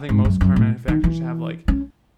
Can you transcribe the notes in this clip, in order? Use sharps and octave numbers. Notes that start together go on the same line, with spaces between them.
G#2
F#2
F#2
A2
D#3
E3
C#4